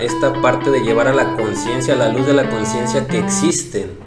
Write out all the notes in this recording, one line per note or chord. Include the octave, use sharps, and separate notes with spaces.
E4
E4
E4
C#4
E4
F4
D4
E4
D4
C#4
A3
F3
G3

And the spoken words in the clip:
esta parte de llevar a la conciencia, a la luz de la conciencia que existen,